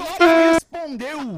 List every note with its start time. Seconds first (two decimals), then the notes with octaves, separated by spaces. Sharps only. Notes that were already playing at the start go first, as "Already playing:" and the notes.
0.21 F4
0.26 E4